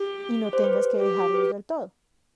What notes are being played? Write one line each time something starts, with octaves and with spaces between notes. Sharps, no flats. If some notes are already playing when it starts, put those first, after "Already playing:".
Already playing: G4
C5
B4
G4
B4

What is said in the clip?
y no tengas que dejarlos del todo.